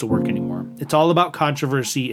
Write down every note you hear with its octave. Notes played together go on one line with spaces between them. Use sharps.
C#3 F3 A#3